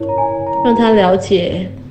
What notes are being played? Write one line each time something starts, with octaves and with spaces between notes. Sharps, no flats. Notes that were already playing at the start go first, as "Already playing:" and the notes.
Already playing: E4 A#4 C#5
A#5
G#5
A#5
G4 B4